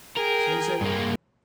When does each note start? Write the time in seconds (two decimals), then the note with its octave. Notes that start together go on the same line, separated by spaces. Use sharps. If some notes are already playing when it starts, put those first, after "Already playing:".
0.17 G#4 A#4 G5
0.81 G2 A#3